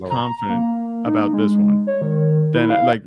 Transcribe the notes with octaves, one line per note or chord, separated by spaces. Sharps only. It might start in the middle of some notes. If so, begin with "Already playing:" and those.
A#5
A#3
D#4
G#3
C#5
D#3
E4
F5